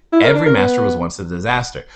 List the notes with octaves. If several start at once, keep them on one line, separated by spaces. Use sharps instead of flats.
E4
A#4
D4
A#4
B3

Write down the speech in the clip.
Every master was once a disaster.